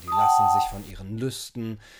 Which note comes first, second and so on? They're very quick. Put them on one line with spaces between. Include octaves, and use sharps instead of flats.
D#6 A5 G5 F#5